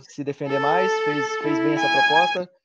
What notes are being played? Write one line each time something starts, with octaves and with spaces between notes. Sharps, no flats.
A4
E4
G#5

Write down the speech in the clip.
se defender mais, fez, fez bem essa proposta,